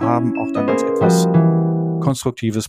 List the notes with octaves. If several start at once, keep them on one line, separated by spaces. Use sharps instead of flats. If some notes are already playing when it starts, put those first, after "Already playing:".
C#4 E4
E7
B3 D#5
A#3 G#4 A#4 C5
F3 G3 F#4
E3